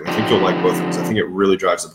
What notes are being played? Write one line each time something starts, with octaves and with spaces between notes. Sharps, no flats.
D3 F3 C4 D#4 G4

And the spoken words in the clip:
And I think you'll like both of them because I think it really drives the